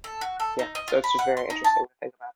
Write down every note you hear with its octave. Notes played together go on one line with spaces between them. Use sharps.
A4
F#4
A4
D#4
D#5
F4
B5
F#5
C6
D#4
A5